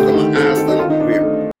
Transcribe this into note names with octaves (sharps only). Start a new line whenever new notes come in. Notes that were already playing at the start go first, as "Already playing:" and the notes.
Already playing: D3 A3 G4
D#3
C4 A4
A4
D#3 A4
D#4
D#3 F4
D#4
C4 D4
D#4
A3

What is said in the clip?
estamos arrastando o governo.